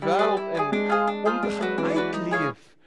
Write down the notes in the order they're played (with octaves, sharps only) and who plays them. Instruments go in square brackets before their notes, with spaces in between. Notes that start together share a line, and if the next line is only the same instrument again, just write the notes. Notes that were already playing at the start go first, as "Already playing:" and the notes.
[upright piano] G3 [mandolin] E4
[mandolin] G#4 B4 D5
E4
G#4 B4 D5
[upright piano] G#3 [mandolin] D4
[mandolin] F4 G#4 C5
D4
F4 G#4 C5
[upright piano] G#3 [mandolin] D4
[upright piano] F#3 [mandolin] F#4 B4 D5
[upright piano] E3 [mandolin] D4
[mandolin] F#4 B4 D5
D#4
G#4 C#5 F5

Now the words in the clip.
wêreld in om te gaan uitleef